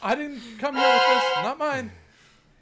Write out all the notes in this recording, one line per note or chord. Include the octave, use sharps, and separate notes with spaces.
C5 F#5 G#5 B5 C6 F6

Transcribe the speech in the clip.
I didn't come here with this. Not mine.